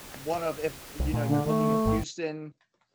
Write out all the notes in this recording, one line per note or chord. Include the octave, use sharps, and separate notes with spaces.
C2
A#2 A3
D3
D#3 A3
A1 G#2